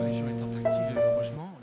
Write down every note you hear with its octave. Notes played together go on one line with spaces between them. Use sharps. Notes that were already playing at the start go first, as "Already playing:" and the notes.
Already playing: A#2 F#3 A#3 D5
E5
D5